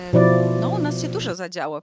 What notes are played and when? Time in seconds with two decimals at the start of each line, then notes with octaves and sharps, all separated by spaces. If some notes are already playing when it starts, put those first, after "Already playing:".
0.13 B2 F3 E4 D5